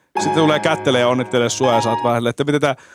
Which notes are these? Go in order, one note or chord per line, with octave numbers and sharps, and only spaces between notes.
G#2 F#3 G#5
G#5
A#5